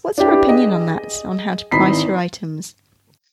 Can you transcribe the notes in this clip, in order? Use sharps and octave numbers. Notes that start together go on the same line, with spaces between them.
D4 E4 G4 B4
G#4 D#5
G#1 E3 D#4 B5 B6 C7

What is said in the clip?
What's your opinion on that, on how to price your items?